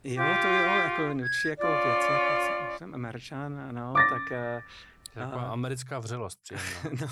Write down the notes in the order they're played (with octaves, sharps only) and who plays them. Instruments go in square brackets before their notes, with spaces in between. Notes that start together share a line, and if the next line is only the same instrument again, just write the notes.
[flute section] F4 G4
G#6
C#4 F4 D5
[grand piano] D6 A6 A#6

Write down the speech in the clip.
Jo, to jo, jako určitě jako věci, jako jsem američan, ano, tak uh, jako a, americká vřelost příjemná.